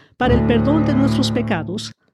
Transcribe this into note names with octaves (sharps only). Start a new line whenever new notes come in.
D2 A2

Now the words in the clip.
para el perdón de nuestros pecados,